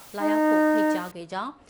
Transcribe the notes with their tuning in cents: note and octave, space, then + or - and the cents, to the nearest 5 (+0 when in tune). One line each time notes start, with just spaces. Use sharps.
D#4 -20